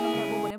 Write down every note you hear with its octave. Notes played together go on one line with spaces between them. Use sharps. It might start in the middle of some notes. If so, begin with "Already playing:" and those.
Already playing: E4 G#4
C#2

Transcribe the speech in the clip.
no me la puedo poner